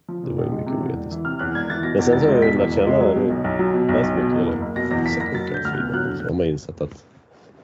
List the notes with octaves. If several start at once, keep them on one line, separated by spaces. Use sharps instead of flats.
F3
A#2
A#1
G#3
C3
E2
E1
E3
C3 F6
E2 F#6
E1 G#6
E3 A6
B2 A#6
E2
E1 A6
G#3
B2 B6
E2
E1
G#3
F#3
B2
B1
B1
F#3
B2
B1
B1
B2
E2
F#1
F#1
B2 A#6
E2 A#6
F#1 B6
F#1 A#6
F#3 A6
D3 G6
D2 F6
F#6
B3
F#3 F#6
D3